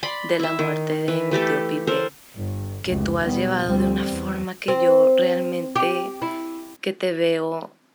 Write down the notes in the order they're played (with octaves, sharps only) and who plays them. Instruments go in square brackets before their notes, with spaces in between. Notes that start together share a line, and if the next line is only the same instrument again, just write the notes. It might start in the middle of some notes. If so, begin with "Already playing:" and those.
[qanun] D5 B5 C6
E4 E5
D#3
E3
E3 A3 G4 A4
A4 A#4 C5
[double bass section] G1
F1 C#2
D#2 B2 G3 B3
D2 G3 C4
E2
[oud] C4
G4
E4